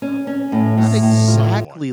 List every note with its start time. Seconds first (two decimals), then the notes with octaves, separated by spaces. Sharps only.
0.02 C#4
0.27 C#4
0.52 A2
0.78 A2
1.03 A2
1.28 F4